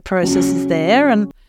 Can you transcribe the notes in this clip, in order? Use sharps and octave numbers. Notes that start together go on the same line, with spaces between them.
C#3 F#3 C#4